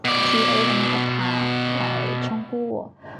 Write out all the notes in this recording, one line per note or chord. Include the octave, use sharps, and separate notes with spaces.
B2 D5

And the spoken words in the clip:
T A 的那个他来称呼我，